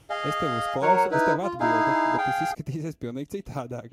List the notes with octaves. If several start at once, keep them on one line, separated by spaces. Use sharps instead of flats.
G#4 D#5 F5
F#3 A#4 C#5 F#5
D#4 E4 B4
F4
D#4 E4 G#4 F5
G#4 F5 G5